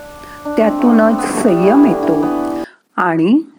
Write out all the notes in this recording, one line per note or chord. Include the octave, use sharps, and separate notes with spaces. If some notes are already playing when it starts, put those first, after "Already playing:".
Already playing: D4
D4
C4
A3
B3
C4
B3
A3
G3
E3
D3
E3
B3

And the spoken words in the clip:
त्यातूनच संयम येतो आणि